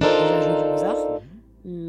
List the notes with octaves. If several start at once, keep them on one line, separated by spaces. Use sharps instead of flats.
D4 D#4 F4 A4 A#4 C5